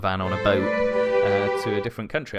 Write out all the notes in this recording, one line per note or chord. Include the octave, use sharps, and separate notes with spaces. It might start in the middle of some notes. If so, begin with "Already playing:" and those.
A2 G3 A4 C5
B4 D5
G4 B4